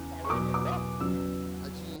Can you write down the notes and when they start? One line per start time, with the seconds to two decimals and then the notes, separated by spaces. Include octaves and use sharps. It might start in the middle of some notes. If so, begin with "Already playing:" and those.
Already playing: E2 C#3 E3
0.25 C#6
0.29 E2 B2 F#3 D6
0.54 D6
0.65 D#6
1.00 E2 C#3 F#3 E6